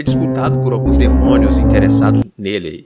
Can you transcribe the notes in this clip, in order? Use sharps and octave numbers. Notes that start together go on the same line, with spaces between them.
C3 C4
C3
C2 C#4
C4
C2 C#4
C4
A2 C#4
A2